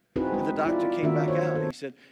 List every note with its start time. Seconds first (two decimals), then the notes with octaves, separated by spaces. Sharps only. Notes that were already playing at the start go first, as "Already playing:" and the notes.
0.16 C4 D#4 E4 F#4 G#4 B4
0.32 G#3 B4
0.65 E4 F4 D5
1.03 D#3 A#3 D4 F#4 A#4 E5
1.28 C5 C#5
1.55 A4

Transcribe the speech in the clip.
And the doctor came back out and he said,